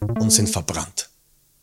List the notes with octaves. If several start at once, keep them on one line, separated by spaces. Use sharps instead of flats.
G#2
A#2
A3